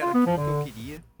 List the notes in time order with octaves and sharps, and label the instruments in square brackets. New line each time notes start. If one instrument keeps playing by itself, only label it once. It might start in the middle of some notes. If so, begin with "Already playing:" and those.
[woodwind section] F4
B3
F3
D3